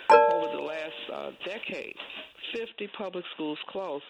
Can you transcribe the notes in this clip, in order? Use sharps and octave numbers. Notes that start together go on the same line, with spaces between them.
A#4 D5 A5